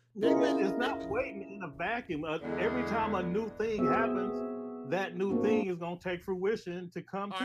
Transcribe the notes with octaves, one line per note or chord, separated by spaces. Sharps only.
C#4 E4 F4 G#4 A#4 D#5
E2 D3 G#3
B3 C4 F#4 G#4 E5
A#3 C4 D4 F#4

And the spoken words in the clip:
They've It- been. it's not they- waiting in a vacuum. Uh, every time a new thing happens, that new thing is going to take fruition to come All to.